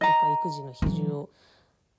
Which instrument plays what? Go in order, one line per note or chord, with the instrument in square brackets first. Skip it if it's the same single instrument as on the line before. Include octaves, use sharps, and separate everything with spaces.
[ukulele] D#5 A#5
[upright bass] E3 F#3